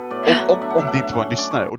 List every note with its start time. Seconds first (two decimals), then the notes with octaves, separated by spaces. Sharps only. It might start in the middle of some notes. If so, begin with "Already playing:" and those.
Already playing: B2 A4 B4
0.10 A2 D5
0.23 E5
0.35 F#3 F#5
0.49 D5
0.61 D4 E5
0.70 F#5
0.78 E5
0.87 D4 F#5
0.95 E5
1.12 C#4 F#5
1.37 C#4 D5
1.51 C#5